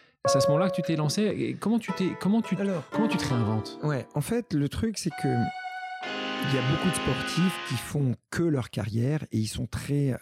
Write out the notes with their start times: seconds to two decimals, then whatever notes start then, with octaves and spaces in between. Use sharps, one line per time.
0.25 C#5 F5
1.88 A4 B4 E5
2.44 B4 E5
2.92 D3 D#3 F4
3.11 A#3
3.30 E4 G4 G5
5.10 F#5
6.03 D#2 G#3 C4 F4 G#4 F#6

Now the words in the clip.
c'est à ce moment-là que tu t'es lancé. comment tu t'es, comment tu, comment tu te réinventes? Ouais, en fait, le truc, c'est que il y a beaucoup de sportifs qui font que leur carrière et ils sont très